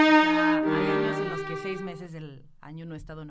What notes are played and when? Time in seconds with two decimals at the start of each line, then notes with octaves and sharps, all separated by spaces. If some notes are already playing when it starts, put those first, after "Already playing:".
Already playing: D#4
0.64 D#3 G3 D4 G4